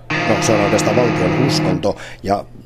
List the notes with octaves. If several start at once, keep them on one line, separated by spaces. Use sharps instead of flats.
D#3 F3